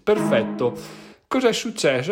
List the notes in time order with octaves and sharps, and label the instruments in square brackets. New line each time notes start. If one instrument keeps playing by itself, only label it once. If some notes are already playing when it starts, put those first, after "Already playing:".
[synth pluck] D#3 G#3 D#4 E4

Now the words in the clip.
Perfetto. Cosa è successo?